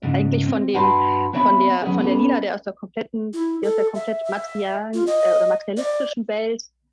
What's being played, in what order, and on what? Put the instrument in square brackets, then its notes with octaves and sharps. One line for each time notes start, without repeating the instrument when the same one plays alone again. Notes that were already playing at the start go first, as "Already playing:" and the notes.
[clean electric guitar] G#2 C#3
C4
G2 F#4 B4 A5 B5 C6
B3 C4 C#5 E5 A5 B5
F#3 B3 C#4 G#4
B3 C#4 A4 B4
[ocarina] E4
A4
E5
E5
F4
D#5
D5